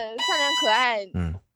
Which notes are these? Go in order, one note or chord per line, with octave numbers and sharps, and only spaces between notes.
B5